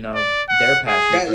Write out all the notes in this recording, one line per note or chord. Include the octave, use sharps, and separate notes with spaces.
D5
F#5
G#4